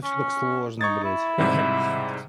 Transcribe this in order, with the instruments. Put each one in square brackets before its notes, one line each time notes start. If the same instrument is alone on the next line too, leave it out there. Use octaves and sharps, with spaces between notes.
[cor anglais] C#4
[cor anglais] D#4 [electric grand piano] C#6 G#6 A6
[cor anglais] E4
[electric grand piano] G#2 C3 G3